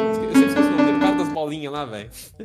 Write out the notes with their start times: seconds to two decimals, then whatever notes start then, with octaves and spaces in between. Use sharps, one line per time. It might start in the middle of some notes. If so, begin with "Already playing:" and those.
Already playing: A3
0.34 C#4
0.56 D4
0.78 D4
1.01 D4